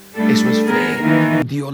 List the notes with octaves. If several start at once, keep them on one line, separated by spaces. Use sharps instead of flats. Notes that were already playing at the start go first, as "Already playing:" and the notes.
G3 A3 D4 A4
B3 G#4 A#4
D#3 E3 A#3